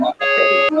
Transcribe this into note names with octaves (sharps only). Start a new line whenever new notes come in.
G#4 C#5